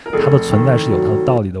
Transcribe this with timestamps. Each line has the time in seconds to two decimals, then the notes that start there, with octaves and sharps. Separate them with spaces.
0.06 A#4
0.13 F1 G#4
0.52 D#3
0.90 F#3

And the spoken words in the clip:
它的存在是有它的道理的。